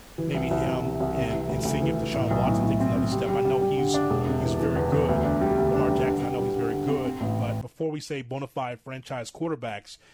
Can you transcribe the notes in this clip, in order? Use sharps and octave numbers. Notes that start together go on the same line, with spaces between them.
E3
C2
C2
C2
C3
C2
C3
E3
D2
D2
E3
E3
A2
B1
A2
A2
C4
C4
G3
G3
G3
G3
D3
D4
E1
C3
E3
E3
E2
E2
D2
D4
G3
D2
D4
G3
D3
G3
G3
D3
D3
C4
C4
A1